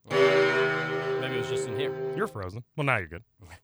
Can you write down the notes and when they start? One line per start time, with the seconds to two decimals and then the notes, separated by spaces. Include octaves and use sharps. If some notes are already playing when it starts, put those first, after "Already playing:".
0.11 D#2 C3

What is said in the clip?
Okay. Maybe it was just in here. You're frozen. Well, now you're good.